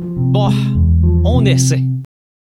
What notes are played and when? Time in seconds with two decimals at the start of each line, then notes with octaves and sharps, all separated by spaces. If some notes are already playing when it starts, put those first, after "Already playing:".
Already playing: F3
0.16 C3
0.45 G#3
0.75 E2
1.03 F3
1.33 C3